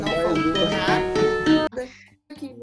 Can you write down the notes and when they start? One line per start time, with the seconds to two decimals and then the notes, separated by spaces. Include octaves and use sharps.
0.06 E5
0.35 E4
0.55 D#5
0.72 A#4
0.88 F#3
1.15 A4
1.46 D#4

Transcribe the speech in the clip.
mais uma. nada.